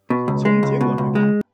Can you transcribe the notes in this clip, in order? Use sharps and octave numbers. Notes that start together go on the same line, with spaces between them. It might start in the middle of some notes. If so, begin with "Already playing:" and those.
B2
C#2
G#3
C#2
B2
C#2
G#3